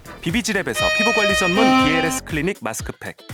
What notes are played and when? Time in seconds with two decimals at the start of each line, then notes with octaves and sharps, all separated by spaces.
0.75 D#5
1.15 D#5
1.55 C4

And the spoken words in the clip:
비비지랩에서 피부관리 전문 DLS 클리닉 마스크팩,